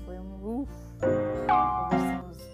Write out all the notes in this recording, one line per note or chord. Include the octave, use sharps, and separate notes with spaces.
G#2 B2 D#3 C5
F#5 G#5 C6 D6
F#3 C4 F5